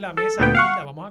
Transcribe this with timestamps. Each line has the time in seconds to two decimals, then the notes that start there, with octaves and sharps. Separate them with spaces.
0.17 A4
0.39 D2 A#2 B3 G5
0.55 F5 F#5 C#6